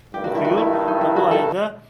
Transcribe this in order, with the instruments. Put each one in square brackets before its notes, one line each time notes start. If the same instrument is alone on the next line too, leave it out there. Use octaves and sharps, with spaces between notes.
[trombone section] G2 D#3 A3 [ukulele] G4
[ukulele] F#4
E4
F#4
E4
D#4
D#4
E4
F#4
A4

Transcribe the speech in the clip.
oxuyur və bu ayədə